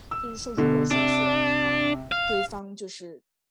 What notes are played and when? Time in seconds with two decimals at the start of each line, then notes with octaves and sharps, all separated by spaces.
0.11 E6
0.57 B2 D3
0.91 C3 D4
2.12 F5